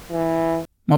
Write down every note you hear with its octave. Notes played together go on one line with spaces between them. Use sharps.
E3